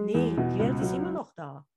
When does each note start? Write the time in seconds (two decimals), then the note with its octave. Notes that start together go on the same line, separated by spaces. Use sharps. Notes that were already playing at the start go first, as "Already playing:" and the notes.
Already playing: G#3
0.14 E2
0.37 B2
0.59 C#2
0.82 F#3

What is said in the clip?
Nee, die Welt ist immer noch da.